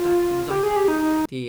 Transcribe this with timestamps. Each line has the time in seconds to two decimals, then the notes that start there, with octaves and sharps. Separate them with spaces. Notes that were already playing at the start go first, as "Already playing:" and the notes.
Already playing: F4
0.50 G4
0.63 G#4
0.76 G4
0.88 D#4